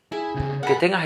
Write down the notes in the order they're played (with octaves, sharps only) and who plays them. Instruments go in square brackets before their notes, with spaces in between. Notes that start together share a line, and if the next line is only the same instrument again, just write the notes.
[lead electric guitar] E4 [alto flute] G#4 [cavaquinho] G#5
[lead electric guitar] C#3 C4
[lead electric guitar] A#4 G#5 [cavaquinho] F#5 B5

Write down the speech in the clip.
que tengas